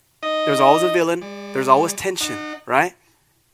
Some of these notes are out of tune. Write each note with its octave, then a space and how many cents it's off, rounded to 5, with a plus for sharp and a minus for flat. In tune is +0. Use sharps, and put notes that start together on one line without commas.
D#4 +0 D#5 +0
G#3 -45 D5 +5
D#4 -35 F#5 +0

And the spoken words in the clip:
there's always a villain, there's always tension, right?